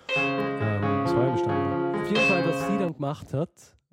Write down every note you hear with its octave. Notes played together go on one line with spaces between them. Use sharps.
C5
C#3
G#3
G#3
C#3
F3
F3
C#3
F3
G#3
C#3 C5
C#3
C#3